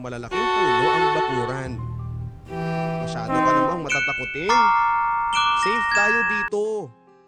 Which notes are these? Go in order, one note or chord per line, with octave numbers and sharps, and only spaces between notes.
F#4 A4
D#1
E3 G4
C4 D#4
F#6 C#7 D7 E7 G7
A#5 C#6 D6 F6 A6 C7
D6 F#6 D7 E7 G7
A#6
G#6 E7